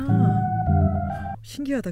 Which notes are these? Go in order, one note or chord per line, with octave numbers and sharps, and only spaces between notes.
A2 E3 G3 F#5
F2 D3 G3 F5
E5
F5
G5